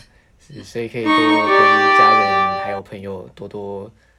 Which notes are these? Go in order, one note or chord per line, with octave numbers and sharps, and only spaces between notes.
D#4 C#6
G4 D5